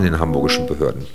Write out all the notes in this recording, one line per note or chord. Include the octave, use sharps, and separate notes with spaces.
B3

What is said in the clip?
in den hamburgischen Behörden.